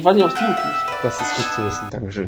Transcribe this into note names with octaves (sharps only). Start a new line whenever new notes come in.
C4
F4 G4 F#5 G6
E5
B4 D5
D4 D#4 F#5
B3 G#5 E6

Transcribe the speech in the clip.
Ich weiß nicht, was du tust. das ist gut zu wissen. Dankeschön.